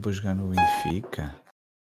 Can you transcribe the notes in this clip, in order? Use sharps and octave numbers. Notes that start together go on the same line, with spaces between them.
G#5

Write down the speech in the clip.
para jogar no Benfica.